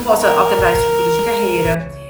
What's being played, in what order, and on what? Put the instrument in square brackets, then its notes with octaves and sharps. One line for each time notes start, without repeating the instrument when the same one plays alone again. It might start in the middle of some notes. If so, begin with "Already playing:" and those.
[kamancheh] A#4